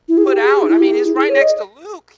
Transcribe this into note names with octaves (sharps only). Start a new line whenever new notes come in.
E4
G#4
G4
G#4
G4
D#4
E4
G4
G#4
E4
G#4
C#5
D#5